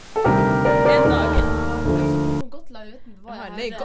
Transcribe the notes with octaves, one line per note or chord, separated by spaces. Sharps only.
A4
D2 C3 D#3 G3 G4 A#4
A#4 D5
A#4 D5
D#2 D#3 A3 A#4 D5
D2 D3 F3 A3